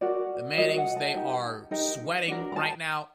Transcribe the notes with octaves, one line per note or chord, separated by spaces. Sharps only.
F#4 A#4 D5
F#4 A#4 D#5
D#5
F#5
A5
D#4 G4 A#4
D#4 G4 A#4
D4 F#4 A#4
A#5
A5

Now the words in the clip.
The Mannings, they are sweating right now.